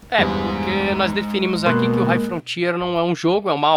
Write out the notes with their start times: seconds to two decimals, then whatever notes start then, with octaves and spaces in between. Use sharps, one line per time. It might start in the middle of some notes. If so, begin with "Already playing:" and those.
0.19 E2 G2 G#3 C5
1.66 B2 A#3 A#4 C6 F#6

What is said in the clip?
É, porque nós definimos aqui que o High Frontier não é um jogo, é uma